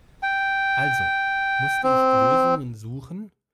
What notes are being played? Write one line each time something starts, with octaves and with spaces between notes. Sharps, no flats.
G5
C4